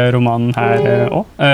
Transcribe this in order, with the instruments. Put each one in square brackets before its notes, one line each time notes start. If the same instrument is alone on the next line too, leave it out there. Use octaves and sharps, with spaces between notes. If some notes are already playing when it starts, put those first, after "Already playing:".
[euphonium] G3 [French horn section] G#4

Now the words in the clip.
romanen her òg.